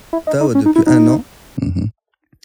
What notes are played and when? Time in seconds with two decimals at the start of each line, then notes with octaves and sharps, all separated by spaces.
0.13 E4
0.27 D#4
0.41 D#4
0.55 C#4
0.66 D#4
0.76 E4
0.87 D#4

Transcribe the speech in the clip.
توا depuis un an مهم.